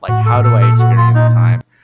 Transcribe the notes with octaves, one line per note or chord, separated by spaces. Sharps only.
A2 F#4
A4
A2
A#2 A4
A4
F#4
F4
D#4